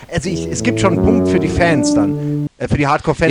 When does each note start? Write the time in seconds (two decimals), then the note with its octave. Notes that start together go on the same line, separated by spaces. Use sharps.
0.24 E2
0.56 A2
0.92 F#2
1.37 A1
1.68 D4
2.00 D3